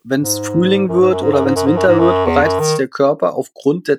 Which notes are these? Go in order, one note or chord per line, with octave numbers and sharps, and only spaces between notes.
G#2
F#2
G#2
F#2
G#2
F#2
G#2
F#2
G#2
F#2
G#2
F#2
E2
F#2
D#3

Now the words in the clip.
Wenn es Frühling wird oder wenn es Winter wird, bereitet sich der Körper aufgrund der